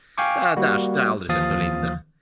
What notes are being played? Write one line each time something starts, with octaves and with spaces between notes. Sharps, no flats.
F5 G5 G#5 C#6 D6
G3 A#3 F#4
D#2 E3 F3 F5 D#6 A6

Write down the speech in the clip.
Det er, det er, det er aldri sett noe lignende.